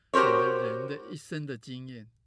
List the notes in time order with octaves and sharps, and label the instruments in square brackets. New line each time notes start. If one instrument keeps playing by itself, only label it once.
[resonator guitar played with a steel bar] F#4 G4 A#4 C5 C#5